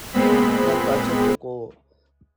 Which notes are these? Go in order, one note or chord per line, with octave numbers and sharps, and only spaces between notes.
A#2 G#3 B3 C4 B5